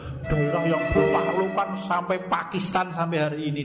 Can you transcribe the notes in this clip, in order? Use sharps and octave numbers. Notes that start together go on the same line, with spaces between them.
F2 D4 E5
G4 A#4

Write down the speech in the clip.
Daerah yang belum taklukan sampai Pakistan sampai hari ini.